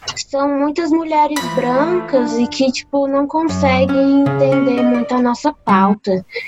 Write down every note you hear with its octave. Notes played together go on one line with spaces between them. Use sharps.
E3 F3 B5
A3
D4
F#2
C#4
C#3
C#4
D#5
D5
G3